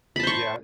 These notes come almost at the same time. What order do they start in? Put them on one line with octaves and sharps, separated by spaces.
B5 A5 C5 C#6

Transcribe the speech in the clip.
Yeah.